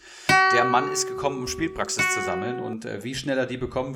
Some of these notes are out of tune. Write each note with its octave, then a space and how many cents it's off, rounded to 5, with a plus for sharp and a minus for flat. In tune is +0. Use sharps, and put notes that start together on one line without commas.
F#4 +40
F#4 +0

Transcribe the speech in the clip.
der Mann ist gekommen, um Spielpraxis zu sammeln und äh, wie schnell er die bekommen